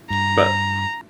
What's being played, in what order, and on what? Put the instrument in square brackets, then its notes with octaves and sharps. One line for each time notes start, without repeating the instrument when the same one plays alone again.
[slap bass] G2 [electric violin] A#5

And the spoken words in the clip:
but